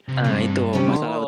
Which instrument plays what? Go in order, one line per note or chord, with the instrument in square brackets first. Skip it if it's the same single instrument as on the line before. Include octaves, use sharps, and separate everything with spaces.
[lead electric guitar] C3
[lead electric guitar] G2 [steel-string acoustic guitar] C#3 G#3 C4
[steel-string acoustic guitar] C3 D#3 G3 C#4 G4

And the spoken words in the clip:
nah itu masalah Oh.